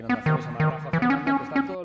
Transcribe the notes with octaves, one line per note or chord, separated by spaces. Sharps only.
B3
D#3
D#3
E3
B3
C#4
C#4
C#4